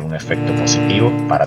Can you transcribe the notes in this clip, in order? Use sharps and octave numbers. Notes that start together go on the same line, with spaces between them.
A#2 D3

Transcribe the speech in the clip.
un efecto positivo para